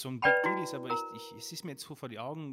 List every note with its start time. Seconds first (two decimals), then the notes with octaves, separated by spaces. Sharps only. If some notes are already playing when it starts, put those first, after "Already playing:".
0.22 B4 D5 D#5 G5 A5 B5
0.44 E4 F#4
0.90 A#4 A#5